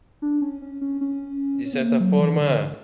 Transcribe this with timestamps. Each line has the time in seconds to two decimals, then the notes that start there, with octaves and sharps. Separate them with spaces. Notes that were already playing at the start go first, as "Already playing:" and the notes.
0.22 D4
0.42 C#4
0.62 C#4
0.81 C#4
1.01 C#4
1.65 C#4
1.73 B3
1.80 A#3
2.00 F#3
2.20 E3
2.40 D3